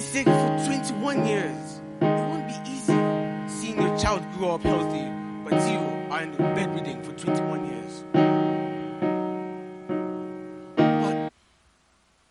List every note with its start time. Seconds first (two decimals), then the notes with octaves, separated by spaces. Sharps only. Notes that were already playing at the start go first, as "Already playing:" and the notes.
Already playing: C#3
0.26 D#3 G#3 C#4
1.14 D#3 G#3 C#4
2.01 D#3 G#3 D#4
2.88 D#3 G#3 D#4
3.77 D#3 G#3 D#4
4.65 D#3 G#3 D#4
5.51 D#3 F#3 D#4
6.39 D#3 F#3 D#4
7.27 D#3 F#3 D#4
8.14 D#3 F#3 D#4
9.02 F#3 D#4
9.89 F#3 D#4
10.77 D#3 A#3 D#4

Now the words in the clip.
sick for 21 years. It won't be easy seeing your child grow up healthy, but you are in bedridden for 21 years. But